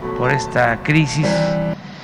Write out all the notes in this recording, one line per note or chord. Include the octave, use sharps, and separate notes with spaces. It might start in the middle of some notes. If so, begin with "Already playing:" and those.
Already playing: B2 F#3 A3 B5
A5
C3 E3 G3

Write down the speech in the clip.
por esta crisis